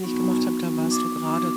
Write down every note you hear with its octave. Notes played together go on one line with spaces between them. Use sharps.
F#3 B3 D#4 F#4 C#6
D6